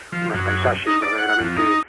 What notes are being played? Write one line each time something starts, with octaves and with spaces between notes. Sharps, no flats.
F3
F#2
D#4
D5
F#5
F2
D#4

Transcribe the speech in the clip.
unhas paisaxes verdadeiramente